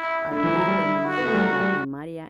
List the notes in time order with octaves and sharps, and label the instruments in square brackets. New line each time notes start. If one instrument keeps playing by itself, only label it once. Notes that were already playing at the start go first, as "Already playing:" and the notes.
Already playing: [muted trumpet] E4
[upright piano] D3 [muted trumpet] E4
[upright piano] E3
F#3
G3
[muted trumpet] F#4
[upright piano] B3
A3
G3
F#3
G3